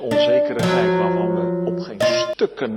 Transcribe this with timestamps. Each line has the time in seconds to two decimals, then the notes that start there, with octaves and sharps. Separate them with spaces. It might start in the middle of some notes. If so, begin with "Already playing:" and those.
0.11 D4
0.59 F3 F#3
2.00 F4 D#5